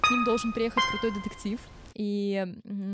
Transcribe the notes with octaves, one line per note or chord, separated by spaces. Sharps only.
D#6
C6